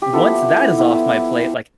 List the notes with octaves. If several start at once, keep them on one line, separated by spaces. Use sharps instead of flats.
G4
F3 B3 E4 A4
F3 B3 E4